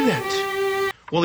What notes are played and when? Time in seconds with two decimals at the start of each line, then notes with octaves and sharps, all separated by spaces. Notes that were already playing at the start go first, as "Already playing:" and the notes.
Already playing: A4
0.23 G4